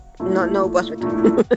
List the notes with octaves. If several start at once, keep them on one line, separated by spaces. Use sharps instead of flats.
A#2 A3 E4
A#2 A3 E4